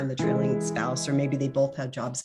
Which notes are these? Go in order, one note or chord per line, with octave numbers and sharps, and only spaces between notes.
E3 G#3